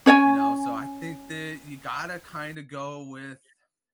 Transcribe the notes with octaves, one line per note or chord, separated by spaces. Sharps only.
C#4 C#5 D5 G#5